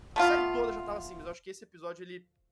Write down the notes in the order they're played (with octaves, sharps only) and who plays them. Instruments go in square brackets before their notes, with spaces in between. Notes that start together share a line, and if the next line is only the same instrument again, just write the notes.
[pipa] A3 B3 F4